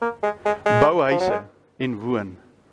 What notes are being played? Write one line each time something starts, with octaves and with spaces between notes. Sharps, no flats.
A#3
G#3
G#3
G#3
F3
F#3
G#3